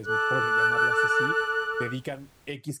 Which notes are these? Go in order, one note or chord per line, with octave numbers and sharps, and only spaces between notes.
A4 D6 F#6